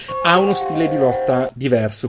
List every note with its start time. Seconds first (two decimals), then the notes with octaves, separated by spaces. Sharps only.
0.08 C5 C#6
0.21 G#5
0.35 G4 G5
0.47 F#5
0.60 G4 F5
0.73 D#5
0.86 C5 F5
1.00 F#5
1.12 C5 G5